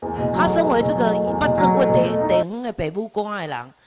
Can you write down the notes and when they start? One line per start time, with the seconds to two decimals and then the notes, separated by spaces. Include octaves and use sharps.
0.02 E2
0.17 B2
0.33 F#3
0.49 A3
0.64 E2
0.80 B2
0.96 F#3
1.11 A3
1.27 E2
1.42 B2
1.58 F#3
1.74 A3
1.89 B2
2.04 A3
2.20 D#4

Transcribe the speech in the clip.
他身为这个捌做过地地方的北部公爱郎，